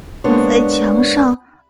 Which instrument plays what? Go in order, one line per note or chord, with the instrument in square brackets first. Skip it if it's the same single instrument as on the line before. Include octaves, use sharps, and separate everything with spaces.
[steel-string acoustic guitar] G#3 A#3 B3 D4 C5 C#5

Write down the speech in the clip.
在墙上